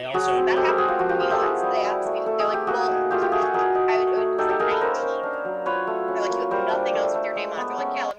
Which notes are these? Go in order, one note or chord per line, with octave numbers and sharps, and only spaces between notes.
F#3 F#4 G#4
C4
G#3 G4 A4
G#4 A#4
G#3 F#4 G#4
F4 G4
F3 F#4
F4 G4
F3 G#4 A#4
G4 A4
E4 F#4 G#4
G3
E4
A3
A3 A4
G#4
A3
G4
A#3 F#4 G#4
D#4
A3 F4 G4
F4 G4
A3 F#4 G#4
F#4 G#4
D#4 G#4 A#4
D#4
A3
A3
D#4 G4 A4
G4 A4
A#3 G#4 A#4
A4 B4
C#4 A#4 C5
C#4
D4
F#3
F4 B4 C#5
A3
C#4
A#3
G3 A#4 C5
D4
A3
A3
G#3
B3
C#4